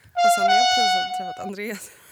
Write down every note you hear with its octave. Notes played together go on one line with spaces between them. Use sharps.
F5
F#5